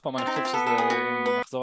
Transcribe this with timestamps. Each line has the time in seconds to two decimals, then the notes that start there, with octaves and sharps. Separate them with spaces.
0.18 C4 F4
0.27 D#4
0.36 E4
0.45 F4
0.54 B3 A4
0.67 A4
0.78 G#4
0.90 F#4
1.26 B4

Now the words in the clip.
פעם, אני חושב שזה, אם נחזור